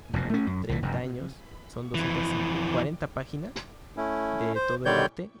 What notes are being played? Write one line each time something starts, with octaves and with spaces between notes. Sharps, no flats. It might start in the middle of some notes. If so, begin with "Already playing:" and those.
F1 F#2 B2
A3 C#4
F#2
C2 E3
F1 G2
F2 E3
A3 C#4 E4
C5
D3 D#3 G3 C#5 D5 G6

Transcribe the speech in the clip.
cumplió 30 años. Son 240 páginas de todo el arte.